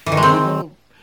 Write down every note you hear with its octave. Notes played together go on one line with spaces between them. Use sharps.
E3
D#3
G#3
C4